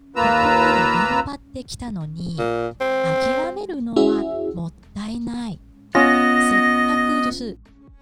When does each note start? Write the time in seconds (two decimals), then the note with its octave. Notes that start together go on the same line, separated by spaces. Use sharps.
0.16 D#2 A#3 F4 B4 A#5 E6
2.38 A#2
2.81 C4
3.96 C#4 E4 F#4 G#4 E5
5.95 B3 C#4 F4 D#5 A#6